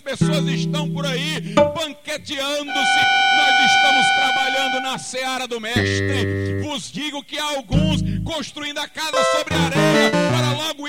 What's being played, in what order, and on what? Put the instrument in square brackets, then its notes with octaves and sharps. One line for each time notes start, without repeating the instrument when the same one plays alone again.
[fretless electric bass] E3 G3
[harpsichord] D4
[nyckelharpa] F#5 G5
[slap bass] G2
[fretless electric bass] G#1 D#3 F#3
[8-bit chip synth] C5 E5
F2 E3
D#3 G#3 D#4
A3 D4 B6
F3 D4
B2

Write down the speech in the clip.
pessoas estão por aí banqueteando-se, nós estamos trabalhando na seara do Mestre. Vos digo que há alguns construindo a casa sobre areia para logo